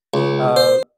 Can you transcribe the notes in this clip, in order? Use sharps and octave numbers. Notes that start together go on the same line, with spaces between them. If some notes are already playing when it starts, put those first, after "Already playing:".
C#2
C5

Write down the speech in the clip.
Uh,